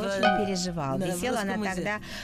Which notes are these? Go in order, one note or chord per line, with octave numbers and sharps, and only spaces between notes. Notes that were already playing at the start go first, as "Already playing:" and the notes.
D#5 F#5 G5